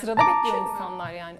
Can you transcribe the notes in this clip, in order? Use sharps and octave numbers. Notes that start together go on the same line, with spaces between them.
A5 A#5 D6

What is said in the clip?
sırada bekliyor Mümkün mü? insanlar yani.